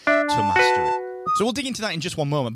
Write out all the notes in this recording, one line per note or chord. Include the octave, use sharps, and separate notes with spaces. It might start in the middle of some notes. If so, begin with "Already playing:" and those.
D4 E5
A5
F#4 B4
D#6